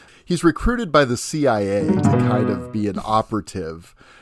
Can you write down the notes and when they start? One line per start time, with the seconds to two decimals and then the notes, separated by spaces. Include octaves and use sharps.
1.80 D#3
1.88 F#3
1.97 D3
2.05 C#3
2.13 B2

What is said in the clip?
He's recruited by the CIA to kind of be an operative